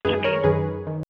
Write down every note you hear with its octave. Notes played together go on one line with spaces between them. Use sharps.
F#2 D#3 G#4 B4
A#4 C#5
F#2 D#3 G#4 B4
D#3